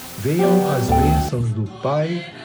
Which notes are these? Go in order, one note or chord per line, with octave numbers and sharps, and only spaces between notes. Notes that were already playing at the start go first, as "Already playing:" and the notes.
F#3 B3 G4 D5
D2 A4 G5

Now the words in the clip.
venham as bênçãos do Pai,